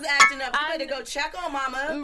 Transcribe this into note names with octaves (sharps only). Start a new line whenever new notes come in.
C#6 E6 G#6 A6 C7 C#7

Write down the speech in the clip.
is acting up. You I better go check on Mama.